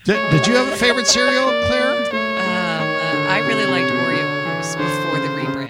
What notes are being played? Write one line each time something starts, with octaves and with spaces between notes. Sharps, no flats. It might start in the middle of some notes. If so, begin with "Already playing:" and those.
A3 C#5
G#3
G3
G#3
C#5
C#5
A#3 D5
A#3
A3 C#5
A3
D#3 C#5
D3
C3
C3
B2
D3
E3
D3 C5
C#3
C3
C#3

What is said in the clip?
Did, did you have a favorite cereal, Claire? Um, uh, I really liked Oreos before the rebrand.